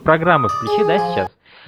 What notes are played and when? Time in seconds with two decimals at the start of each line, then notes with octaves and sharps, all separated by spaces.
0.22 D#6
0.49 D5
0.67 G#4 G#5
0.99 F3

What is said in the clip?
программу включи, да, сейчас,